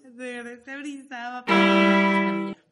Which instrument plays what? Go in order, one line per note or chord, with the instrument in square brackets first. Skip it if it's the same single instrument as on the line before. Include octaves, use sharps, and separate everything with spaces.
[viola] G3 E4